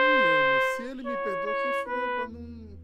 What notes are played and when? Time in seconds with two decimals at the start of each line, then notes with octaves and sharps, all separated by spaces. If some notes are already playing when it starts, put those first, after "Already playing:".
Already playing: C5
1.06 C#5
1.46 C#5
1.87 B4